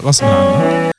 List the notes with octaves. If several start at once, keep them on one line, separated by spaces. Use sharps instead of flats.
G3 B3 C#4
E3 C#4